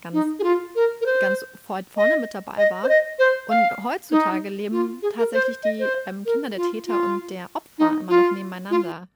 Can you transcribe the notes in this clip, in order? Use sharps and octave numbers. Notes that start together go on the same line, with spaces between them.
D#4
G#4
F4
A#4
A#4
C5
D#5
D#5
C5
D#5
C5
F5
D#4
F4
G#4
A#4
C5
D#5
C5
A#4
F4
F4
D#4
F4
F4